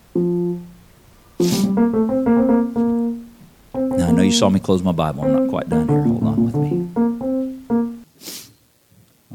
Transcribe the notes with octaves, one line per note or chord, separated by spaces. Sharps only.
F3
F3
G3
G3
A#3
A3
C4
A#3
C4
A#3
A#3
C4
C4
A#3
C4
A#3
D3
A#2
A2
A#2
D3
F3
A#3
C4
A#3